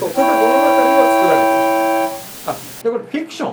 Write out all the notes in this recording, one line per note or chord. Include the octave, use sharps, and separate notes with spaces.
E4 C#5 G5